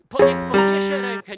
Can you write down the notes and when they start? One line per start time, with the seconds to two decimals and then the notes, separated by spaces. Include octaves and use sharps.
0.19 F2 G#4 C#5
0.54 G3 A#5